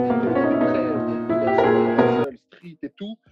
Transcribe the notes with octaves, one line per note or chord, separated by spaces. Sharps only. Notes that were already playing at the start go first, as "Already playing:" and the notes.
Already playing: B2 B3
A#3
A#2 B3
C#4
D#4
E4
B2 D#4
A#2
A#2 E4
G4
A#4
A#2 G#4
B2 A#4